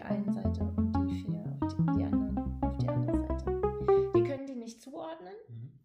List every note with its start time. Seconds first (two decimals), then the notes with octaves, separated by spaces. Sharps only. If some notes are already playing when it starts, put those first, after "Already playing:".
0.10 C3 G#3
0.28 C3 A3
0.45 F2 A3
0.61 F2 G#3
0.78 F2 A3
0.95 F2 C#4
1.11 F#2
1.28 E3
1.45 C#3
1.62 F#2 D#4
1.79 E3
1.88 C#4
1.96 F#2
2.13 C2 C4
2.29 C2
2.37 C4
2.46 C2
2.63 C2 C#4
2.79 B2
2.88 D4
2.96 B2
3.08 E4
3.14 C2 D#4
3.30 C2 E4
3.46 C2 F#4
3.63 C2 G#4
3.81 C2
3.88 G4
3.97 C2
4.14 A#2 F4